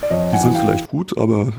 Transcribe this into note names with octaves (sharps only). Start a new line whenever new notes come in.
D5
F2 C#5 D#5
F#5 G#5
E3
F5 G5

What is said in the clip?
Die sind also, vielleicht gut, aber...